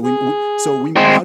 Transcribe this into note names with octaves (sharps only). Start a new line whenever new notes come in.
G#4
G#3 C4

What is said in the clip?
we, we, so we, how